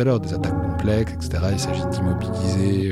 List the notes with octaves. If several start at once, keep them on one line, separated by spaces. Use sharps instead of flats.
D#3
G2
C4
E2 C#4
E2
E2
E2
C3
C3
C4
F#3 C#4
A#2
F#3
A3
A#2
A#2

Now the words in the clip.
à l'heure, des attaques complexes, etc., il s'agit d'immobiliser